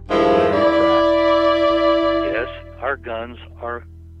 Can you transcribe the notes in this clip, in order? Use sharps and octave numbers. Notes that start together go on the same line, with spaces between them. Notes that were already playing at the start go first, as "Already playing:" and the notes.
G2 D#3 F3 G#3 E4
E4 D5